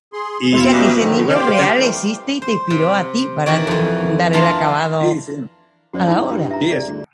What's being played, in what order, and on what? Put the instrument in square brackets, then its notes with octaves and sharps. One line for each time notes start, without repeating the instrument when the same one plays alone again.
[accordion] G#4 C6
E2 E4 F4
A#3 C#4 G4 B4 D#5 E5
B2 D3 D#3 F3 F#3 A3
G4 C5 F5 G5 C6 D6
C3 E3 G3 A3
[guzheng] C5
C3
D#3 E3 F#4 D5
F2 E3
E3 D4 F4 A5 A#5 C6
[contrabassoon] F#2 [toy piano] F#4 C5 D5
[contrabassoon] G#2 [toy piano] D#4 E4 E6
[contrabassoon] G2 [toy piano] F4
[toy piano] E5 A#5
[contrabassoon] C2 [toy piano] G#4 D5
[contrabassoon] D2